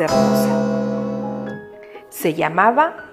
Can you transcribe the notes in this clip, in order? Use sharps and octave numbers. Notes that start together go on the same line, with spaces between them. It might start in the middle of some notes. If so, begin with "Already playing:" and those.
C#2 C3 E4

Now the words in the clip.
hermosa. Se llamaba